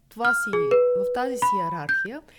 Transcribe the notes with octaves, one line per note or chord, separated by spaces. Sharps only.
F6
G#4
B4
B5
G6